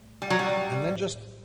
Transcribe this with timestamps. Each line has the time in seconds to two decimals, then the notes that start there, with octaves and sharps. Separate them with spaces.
0.22 G3
0.30 F#3
0.39 G3